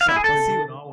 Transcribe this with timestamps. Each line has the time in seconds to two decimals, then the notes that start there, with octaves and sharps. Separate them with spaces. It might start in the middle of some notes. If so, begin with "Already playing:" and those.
0.01 F5
0.09 E4
0.16 G#4
0.24 A4